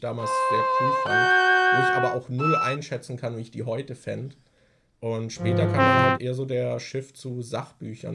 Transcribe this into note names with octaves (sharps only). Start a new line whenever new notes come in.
C5
F#4 G6
E6
G#2 E3 F3
C4